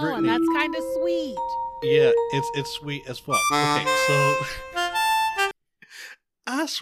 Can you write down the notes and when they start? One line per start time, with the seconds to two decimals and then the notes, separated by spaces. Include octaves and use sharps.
0.17 E4
0.48 B5
0.74 C5
1.37 A#5
1.82 A#4
2.17 A#5
3.32 D6
3.51 D3
3.86 C5
4.75 F4
4.94 A5
5.38 G4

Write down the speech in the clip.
Brittany. and that's kind of sweet. Yeah, it's it's sweet as fuck. Okay, so ass